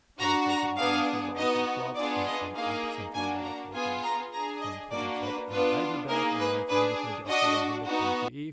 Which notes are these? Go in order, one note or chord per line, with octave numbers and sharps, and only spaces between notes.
D4 F#4 A#5
A#5
B3 D4 G#4 F5
B3 D#4 F#4 D#5
B3 D4 F4 G#4 D5
D#5
A#3 D#4 G#4 F5
A#3 D4 F#4 G#5
A#5
B3 F4 G#4 G#5
A#5
D4 G#4 A#5
D#5
A#3 D4 F#4 D5
B4
B3 D4 F4 B4
A#3 D#4 G#4 A#4
B4
D4 G#4 B4
D4 F#4 D#5
B3 D#4 F#4